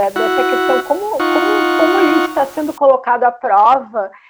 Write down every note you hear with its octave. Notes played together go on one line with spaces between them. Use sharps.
E4 F#4 F#5
D#4 F4 F#5 C#6